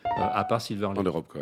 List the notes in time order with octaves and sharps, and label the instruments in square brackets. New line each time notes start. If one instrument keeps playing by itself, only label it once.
[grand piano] F5
A#5
A5
F#5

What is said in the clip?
euh, à part Silver En Europe, quoi.